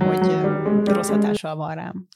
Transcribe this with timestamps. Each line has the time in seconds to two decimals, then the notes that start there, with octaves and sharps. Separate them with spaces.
0.01 F#3
0.21 F#3
0.44 G3
0.66 G#3
0.87 G3
1.09 G#3